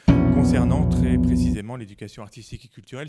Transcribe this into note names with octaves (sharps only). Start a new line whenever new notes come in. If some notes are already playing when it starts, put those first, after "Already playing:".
A#1 E2 B2 C#4